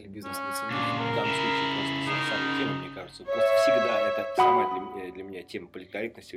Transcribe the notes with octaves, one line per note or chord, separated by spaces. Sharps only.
C#4
A#2 C#3 D4
A#4
C#3 E4
C#3 D#4 A#4
C#5 E5
F#4 F#5 B5 D#6